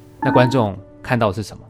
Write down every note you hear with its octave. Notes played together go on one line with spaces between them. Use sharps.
D#4
C#4
E4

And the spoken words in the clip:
那观众看到的是什么？